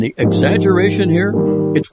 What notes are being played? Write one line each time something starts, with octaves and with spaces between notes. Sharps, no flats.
G#2 F3 A#3 D#4 G4
D#3 G3 A#3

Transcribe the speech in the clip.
the exaggeration here? It's